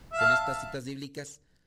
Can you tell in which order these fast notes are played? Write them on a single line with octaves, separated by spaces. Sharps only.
E5 F5 A5